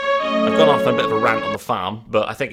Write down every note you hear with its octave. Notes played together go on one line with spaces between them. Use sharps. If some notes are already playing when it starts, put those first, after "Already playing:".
Already playing: C#5
F#3 A3 C#4 D#5
C#5
E3 A3 C#4 C#5